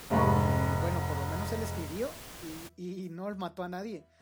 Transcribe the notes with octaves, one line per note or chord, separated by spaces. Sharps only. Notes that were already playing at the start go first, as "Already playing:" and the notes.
F1 G#2 B5 C#6